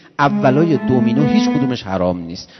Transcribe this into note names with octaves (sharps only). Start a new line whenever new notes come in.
G#3
A3
B3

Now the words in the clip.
اولای دومینو هیچ کدومش حرام نیست.